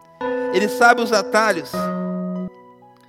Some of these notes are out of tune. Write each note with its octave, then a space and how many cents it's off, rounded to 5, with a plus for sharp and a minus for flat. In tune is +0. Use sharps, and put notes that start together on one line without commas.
C4 +0 B4 +0 A5 +0
F#3 -25 D#5 +5